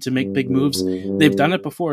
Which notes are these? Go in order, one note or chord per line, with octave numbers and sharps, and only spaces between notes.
G2
F#2
F#2
G2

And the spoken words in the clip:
to make big moves. They've done it before,